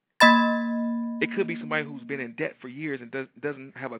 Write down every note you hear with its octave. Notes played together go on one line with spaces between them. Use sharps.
A#3 D#5 B5 A6